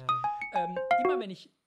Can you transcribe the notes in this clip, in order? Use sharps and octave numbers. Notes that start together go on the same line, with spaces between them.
D#6
G#5
C#7
G#5
C5
F5
F#4